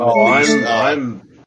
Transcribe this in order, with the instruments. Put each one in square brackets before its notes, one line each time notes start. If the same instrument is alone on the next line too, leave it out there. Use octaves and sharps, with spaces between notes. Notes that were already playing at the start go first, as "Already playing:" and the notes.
[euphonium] G#3 [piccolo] C#7
[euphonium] A3 [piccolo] A6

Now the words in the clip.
Oh, least, I'm, uh, I'm.